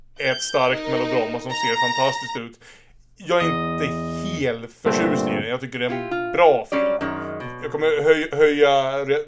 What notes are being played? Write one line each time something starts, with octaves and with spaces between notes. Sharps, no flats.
G6
D#4 A#4
A#5 A#6
E2 D#5 D#6
G2 A#2 D3 A3 C4
E4 F4 G4
F4
F#3 G3 C#4 D5
F#2 D#3 G#3
B2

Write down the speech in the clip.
är ett starkt melodrama som ser fantastiskt ut. Jag är inte helt förtjust i den. Jag tycker det är en bra film. Jag kommer höja, höja